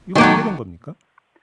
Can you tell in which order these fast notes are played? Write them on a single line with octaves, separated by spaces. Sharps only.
D#3 A#3 F#3 A3